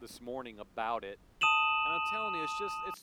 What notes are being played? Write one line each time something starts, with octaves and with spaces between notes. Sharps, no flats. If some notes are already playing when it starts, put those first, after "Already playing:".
A5 D#6 D#7 E7 F#7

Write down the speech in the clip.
this morning about it, and I'm telling you, it's just it's